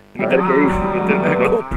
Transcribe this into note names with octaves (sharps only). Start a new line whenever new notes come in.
G3
F#3
F#3
G3
G3
F#3 G#3
G3 A3
A3 B3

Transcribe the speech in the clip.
A ver qué dice.